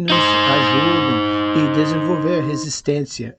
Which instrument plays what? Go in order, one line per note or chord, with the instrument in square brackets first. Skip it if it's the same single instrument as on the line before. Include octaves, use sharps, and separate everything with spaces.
[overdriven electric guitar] D#4 C5